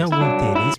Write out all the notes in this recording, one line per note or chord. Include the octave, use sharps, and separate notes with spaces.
E4
G2 F#3 D4
E4